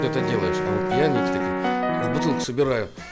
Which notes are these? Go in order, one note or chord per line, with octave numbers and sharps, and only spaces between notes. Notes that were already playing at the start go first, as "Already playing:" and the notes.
Already playing: D#3
F#3
F#3
F#3
F#3 F#5
C#4
F#3
B3 F#5
D#5
E3
B4
B3
A#5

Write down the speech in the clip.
ты это делаешь? А он пьяненький такой, на бутылку собираю.